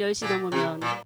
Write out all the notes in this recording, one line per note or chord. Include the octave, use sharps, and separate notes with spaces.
A#2
C3
A#2